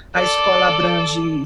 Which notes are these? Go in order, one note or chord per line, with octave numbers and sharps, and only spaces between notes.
A4 D5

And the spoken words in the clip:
A escola abrange